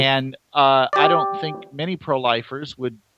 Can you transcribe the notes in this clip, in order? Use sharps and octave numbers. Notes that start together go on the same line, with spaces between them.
G4 D5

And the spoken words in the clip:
And uh, I don't think many pro-lifers would